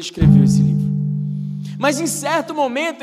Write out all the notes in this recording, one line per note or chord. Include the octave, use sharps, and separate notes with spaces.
D3 G3